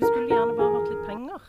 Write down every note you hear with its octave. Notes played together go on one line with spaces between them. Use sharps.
A#4
A#4
G#4